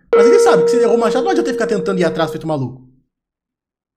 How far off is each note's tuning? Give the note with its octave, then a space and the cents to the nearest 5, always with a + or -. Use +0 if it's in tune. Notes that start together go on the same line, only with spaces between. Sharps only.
A#4 +10